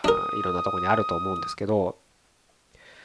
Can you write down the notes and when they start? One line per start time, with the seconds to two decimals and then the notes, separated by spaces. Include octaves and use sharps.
0.04 D4 A#4 D#6